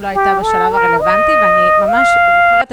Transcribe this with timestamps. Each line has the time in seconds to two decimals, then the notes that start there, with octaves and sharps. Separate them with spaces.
0.14 G4
0.43 A4
0.73 A#4
1.01 D#5
1.88 F5